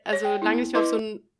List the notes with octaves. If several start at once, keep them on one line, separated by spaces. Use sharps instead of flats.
C#5
G5
B3 E4
E4 B4 D#5 C6 D6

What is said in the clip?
also lange nicht mehr auf so einen